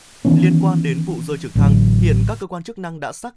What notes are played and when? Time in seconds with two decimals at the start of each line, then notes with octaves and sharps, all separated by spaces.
0.25 D#3 E3 B3 C#4
1.55 A1 D3 F#3